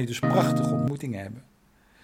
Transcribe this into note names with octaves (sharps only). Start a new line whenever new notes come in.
C3 D#3 A#3 D#5